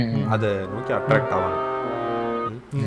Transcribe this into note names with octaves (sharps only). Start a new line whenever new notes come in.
G#4
C5
C5
C3 C#5
G4
F#4
F4
F#4
A4
A#4
A4
D#4
A#2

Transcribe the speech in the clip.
அதை நோக்கி அட்ராக்ட் ஆவாங்க. ம்.